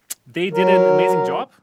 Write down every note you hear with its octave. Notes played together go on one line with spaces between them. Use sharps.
F#3 A#4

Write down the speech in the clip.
they did an amazing job.